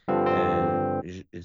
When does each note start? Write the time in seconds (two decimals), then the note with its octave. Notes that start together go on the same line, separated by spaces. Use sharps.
0.08 G2 D3 F3 C4
0.26 C4